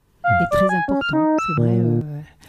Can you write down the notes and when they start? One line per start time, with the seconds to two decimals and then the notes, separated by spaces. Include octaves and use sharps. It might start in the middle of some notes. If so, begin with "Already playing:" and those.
0.24 F5
0.51 D5
0.69 G#5
0.88 C#4
1.01 F6
1.13 D#4
1.38 E6
1.57 A#2